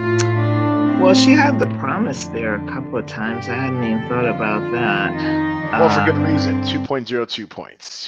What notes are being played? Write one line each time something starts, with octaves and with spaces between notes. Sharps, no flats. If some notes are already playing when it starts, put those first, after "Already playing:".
Already playing: A2 F4
D4
A2 C4
F2 D3
G2 D3
G4
F2 D3 A4
F4
F2 D#3
D#4
G2 D3 D4
C4